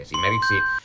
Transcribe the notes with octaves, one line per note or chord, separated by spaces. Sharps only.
C6
G6